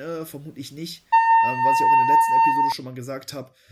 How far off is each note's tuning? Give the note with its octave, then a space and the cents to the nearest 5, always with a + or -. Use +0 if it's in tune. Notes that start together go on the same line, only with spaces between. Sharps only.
A#5 -45